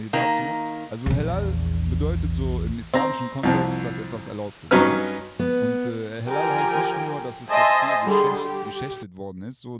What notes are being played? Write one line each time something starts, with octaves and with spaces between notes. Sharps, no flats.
D#3 A#3
A#1 E2
C4 A#5
C2 F2 F3
G2 F#3 C#4 D#4 B4 F6
B3
D3 F3 G4 A#4 G5 G#5
C5 D#5 E5 G#5 A5 C6
D3 G3 G#4 C6
G4